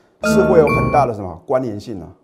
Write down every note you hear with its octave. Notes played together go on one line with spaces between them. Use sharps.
D#2 E3 A3 D#5 F6
B1 C3 C#6 D7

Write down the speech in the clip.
是会有很大的什么关联性呢、